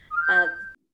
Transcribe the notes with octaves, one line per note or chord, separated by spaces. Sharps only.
D#6
F6
G6